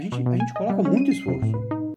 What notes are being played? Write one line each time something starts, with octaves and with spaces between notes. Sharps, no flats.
B2
B2
G#5
D#5
G3
C#4
D#7
C7
C3
A2
B4
D#4